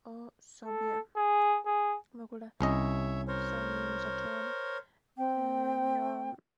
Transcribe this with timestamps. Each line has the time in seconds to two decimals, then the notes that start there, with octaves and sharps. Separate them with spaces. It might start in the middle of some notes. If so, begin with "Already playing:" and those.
0.65 A4
1.17 G#4
1.66 G#4
2.61 C2 C#4 C#5 D#5 E5
3.28 A#4 C5 C#5
5.17 C4 G5